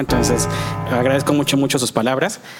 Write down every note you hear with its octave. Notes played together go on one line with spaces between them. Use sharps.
G#1 C#3 E3 D4 G#4 G6